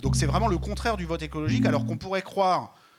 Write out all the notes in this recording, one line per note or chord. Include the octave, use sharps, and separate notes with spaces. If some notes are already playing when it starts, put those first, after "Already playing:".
C2 C3 F#3 A#3
A#2 A3 C4